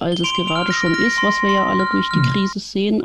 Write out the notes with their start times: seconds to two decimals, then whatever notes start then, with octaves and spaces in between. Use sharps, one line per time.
0.12 G7
0.23 C6 D7 F7
0.47 D7 F7
0.55 F6
0.70 A#6 D7
0.86 F6
0.94 A#6 D7
1.18 C6
1.49 C6
1.80 F6
2.11 F6